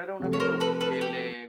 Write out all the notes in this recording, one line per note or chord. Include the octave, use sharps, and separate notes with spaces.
C3 F3 A3
C#5
A#4 C5
A4 B4
A4 B4
G4 A4